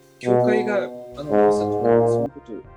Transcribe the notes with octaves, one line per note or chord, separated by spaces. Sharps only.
B2
G#2
A#2